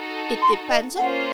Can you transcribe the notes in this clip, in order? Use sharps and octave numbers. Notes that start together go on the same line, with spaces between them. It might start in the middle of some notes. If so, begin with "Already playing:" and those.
Already playing: D#4 F#4 A4
C6
D#5
A#3 C#4 F4 C5 F#5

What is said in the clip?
，it depends 哦，